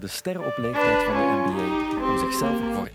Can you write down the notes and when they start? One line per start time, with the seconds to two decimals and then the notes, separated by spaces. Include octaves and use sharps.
0.41 D5
0.74 D4 B4
1.13 C#4 F4
1.53 D#4 G4
2.00 C4 G4
2.37 A#3 G4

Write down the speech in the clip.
de sterren op leeftijd van de NBA om zichzelf voor